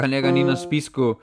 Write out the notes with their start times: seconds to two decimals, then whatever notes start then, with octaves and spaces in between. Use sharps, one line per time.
0.23 F3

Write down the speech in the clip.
ga njega ni na spisku.